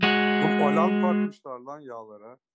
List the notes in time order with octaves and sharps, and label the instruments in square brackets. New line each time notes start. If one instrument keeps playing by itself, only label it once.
[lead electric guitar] G#3 F#4